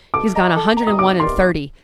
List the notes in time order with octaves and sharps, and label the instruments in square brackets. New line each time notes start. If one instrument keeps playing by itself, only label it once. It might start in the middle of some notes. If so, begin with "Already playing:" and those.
[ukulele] A4 [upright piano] D6
[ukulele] D#5 A#5
A4
D#5 A#5
[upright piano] D#6
[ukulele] D#4 [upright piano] D6
[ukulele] G4 A#4 D5 [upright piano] C6